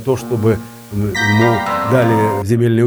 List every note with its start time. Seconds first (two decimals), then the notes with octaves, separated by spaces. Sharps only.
0.19 A#2
1.15 A#3 B3 G6 A#6 B6
1.41 G3 G4 F5 G5 B5
1.66 F2 D5 C6 E6
2.02 F3 C5 A#5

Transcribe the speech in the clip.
то, чтобы ему дали земельный